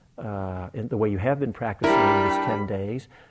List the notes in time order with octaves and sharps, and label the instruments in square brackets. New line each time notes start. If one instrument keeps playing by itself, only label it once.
[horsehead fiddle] G3 B5 [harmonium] D4 G4 [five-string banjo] E4 [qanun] A#4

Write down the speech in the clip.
uh, in the way you have been practicing this 10 days,